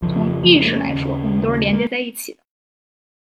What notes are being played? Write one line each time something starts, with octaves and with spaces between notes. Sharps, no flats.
F2 C#3 F3
F3
G#3
A#3
C#4
D#2 C#3
A#3